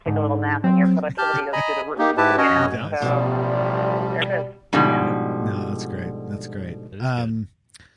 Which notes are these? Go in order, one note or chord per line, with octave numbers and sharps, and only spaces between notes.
G#2 D3
F#3 C4
G4 A5 F6 G6
D#5 G#5 A#5 B5
A#3 D#4 G4
G#2 E4 G4 B4 A5
C#4 F#4 C#5 D#5
A1 B2 F3 G3
G#2 B2 D3 F3 G3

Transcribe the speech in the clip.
take a little nap, and your productivity goes through the roof. You know. It does. So there it is. Yeah. Yep. No, that's great. That's great. That is Um,